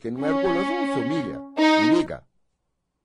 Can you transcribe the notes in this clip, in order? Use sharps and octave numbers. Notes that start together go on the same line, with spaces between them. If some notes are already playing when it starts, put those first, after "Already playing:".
C#4
D#4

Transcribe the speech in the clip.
Quem não é orgulhoso não se humilha. Não liga.